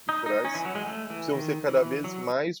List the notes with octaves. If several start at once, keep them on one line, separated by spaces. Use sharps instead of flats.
D#4
D#4
C#4
E3
F#3
G#3
A3
E3
D#3
E3
F#3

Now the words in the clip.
culturais precisam ser cada vez mais